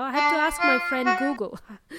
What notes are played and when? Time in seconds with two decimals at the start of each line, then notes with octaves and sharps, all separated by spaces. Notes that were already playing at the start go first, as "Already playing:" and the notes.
0.16 D4
0.61 F4
1.06 F#4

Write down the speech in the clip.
I had to ask my friend Google.